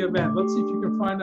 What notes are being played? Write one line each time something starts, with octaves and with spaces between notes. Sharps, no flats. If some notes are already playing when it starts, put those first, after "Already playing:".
Already playing: D4
A3
A3 D6
G4
D4
A3
A3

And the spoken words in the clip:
event. Let's see if you can find